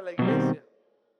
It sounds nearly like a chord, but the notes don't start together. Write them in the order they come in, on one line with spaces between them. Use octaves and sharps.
B2 F#3 G3 C4 D#3